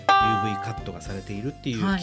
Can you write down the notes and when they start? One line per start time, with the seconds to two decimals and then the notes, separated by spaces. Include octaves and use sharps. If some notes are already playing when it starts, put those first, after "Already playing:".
0.09 G4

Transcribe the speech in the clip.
うん。UV カットがされているっていうはい。